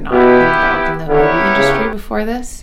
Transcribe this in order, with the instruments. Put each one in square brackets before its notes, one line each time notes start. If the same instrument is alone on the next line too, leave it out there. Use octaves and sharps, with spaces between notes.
[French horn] B2 [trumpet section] B3 E4 G4
[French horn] D3 [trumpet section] B3 E4 G4 A#4 C#5
[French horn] C#3